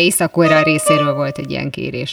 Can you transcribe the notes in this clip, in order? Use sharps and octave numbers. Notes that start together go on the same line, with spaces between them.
D#5
D5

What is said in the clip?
észak részéről volt egy ilyen kérés.